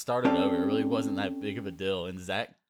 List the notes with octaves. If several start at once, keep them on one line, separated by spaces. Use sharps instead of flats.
C4 C#4 G4 A4 C5 D5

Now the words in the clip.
started over. It really wasn't that big of a deal. And Zach